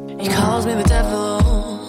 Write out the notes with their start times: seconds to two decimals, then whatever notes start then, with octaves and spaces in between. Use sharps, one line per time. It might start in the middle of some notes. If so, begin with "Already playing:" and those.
0.19 G3
0.27 F2
0.35 F#2
0.43 F#3